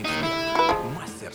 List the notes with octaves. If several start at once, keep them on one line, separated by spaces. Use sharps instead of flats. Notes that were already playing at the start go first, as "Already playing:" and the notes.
A#3 D#4
E4
F#4 B4
F3 G#3